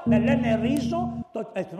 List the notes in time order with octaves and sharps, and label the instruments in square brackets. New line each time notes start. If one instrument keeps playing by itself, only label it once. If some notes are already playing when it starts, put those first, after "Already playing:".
[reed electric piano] F2 C3 D#3 A#3